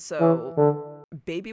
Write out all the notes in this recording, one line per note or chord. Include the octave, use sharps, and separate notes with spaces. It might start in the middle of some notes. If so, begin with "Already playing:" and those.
E3
D3